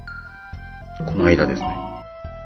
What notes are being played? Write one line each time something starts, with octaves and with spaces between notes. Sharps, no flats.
F6
E3
D4 F4
F#3 G3 B3 C#4
F#5 A#5 C6